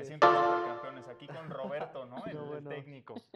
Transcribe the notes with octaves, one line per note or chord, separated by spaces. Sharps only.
F4 A4 D5